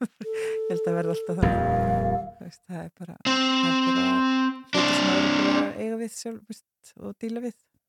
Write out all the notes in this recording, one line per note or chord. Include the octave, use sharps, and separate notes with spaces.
A4
D#1 F2 F5
C4
C4 D4